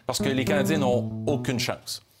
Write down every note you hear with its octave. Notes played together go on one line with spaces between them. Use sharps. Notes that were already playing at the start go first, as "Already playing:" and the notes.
A2 G#3
A2
G3
A2
A2
A2
A2
B2
B2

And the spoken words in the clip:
Parce que les Canadiens n'ont aucune chance.